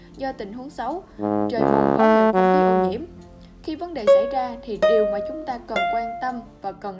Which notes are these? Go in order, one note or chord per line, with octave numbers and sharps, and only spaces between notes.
G#2
C#2
A3
F#3
C#5
D#5
F5